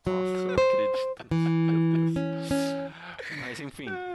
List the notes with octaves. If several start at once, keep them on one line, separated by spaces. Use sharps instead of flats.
F#3
C5
E3
C#4
C#4